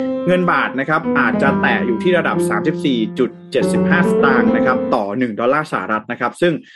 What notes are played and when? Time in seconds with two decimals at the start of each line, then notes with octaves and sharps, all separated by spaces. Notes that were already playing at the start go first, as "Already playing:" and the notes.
Already playing: C4
1.03 B3
1.33 G#3
1.47 G3
2.33 F3
3.61 F#3
3.75 F#3
3.90 G3
4.04 A3
4.19 A#3
4.33 B3
4.47 C4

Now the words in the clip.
เงินบาทนะครับอาจจะแตะอยู่ที่ระดับ 34.75 สตางค์นะครับต่อ 1 ดอลลาร์สหรัฐนะครับ ซึ่ง